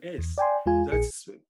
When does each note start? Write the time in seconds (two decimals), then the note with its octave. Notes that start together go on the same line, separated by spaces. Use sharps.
0.18 E2
0.38 D5 G5 G#5 C6
0.66 E2 G#3 F4 G#5
0.92 A#1 A#2 G#4 C#7